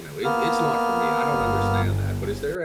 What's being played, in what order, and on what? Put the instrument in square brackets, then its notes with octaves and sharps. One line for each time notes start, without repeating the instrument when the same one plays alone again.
[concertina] A#3 B3 F6
[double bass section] G1